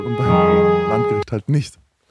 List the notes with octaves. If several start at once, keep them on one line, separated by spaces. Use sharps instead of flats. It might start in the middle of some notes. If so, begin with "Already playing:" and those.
Already playing: G#4
F2 D#3 G3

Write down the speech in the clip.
und beim Landgericht halt nicht.